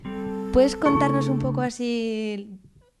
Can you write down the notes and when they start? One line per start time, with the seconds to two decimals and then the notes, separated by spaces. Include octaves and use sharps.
0.05 G3 C4 A4
0.85 C#3 A3 D4 E4 G#4 C#6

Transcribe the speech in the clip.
¿puedes contarnos un poco así